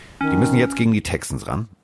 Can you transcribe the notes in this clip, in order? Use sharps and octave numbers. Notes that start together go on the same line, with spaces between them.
D#3 C#4